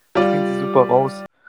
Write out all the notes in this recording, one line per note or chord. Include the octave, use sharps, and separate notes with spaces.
G3 F4 D5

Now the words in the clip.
Spielen sie super raus.